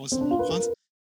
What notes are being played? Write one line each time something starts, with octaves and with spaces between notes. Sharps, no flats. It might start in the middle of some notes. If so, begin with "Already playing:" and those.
C4
D4
F4
B4
A#4